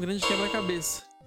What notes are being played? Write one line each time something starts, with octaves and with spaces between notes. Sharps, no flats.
D4 E4 A4 A#4 C5 C#5